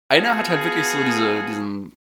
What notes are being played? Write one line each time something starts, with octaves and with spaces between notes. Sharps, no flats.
F3 B3 F#4 G#4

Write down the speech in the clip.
Einer hat halt wirklich so diese, diesen